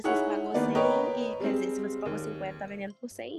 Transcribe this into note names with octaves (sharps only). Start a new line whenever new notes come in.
D#4 E4 G#4 C#5 F#5
D#3 A#3 B3 B4 D5
A#4 B4 C#5 D#5 G5
G3 G#3 C4
D#2